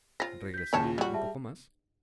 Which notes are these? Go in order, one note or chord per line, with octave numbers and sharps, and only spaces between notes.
F4 C5 A#6
G6 B6
D#2 A#2 C#3 E3 C#5 A5
F4
F#3 G3 F#4
G#4 E5 A5